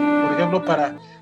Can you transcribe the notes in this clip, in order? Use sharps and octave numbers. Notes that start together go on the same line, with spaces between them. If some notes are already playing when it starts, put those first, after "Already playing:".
Already playing: D4